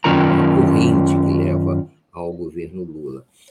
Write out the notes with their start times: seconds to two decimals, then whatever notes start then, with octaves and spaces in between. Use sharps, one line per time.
0.04 F#2 D#3 C#4 F4 A#4 A#5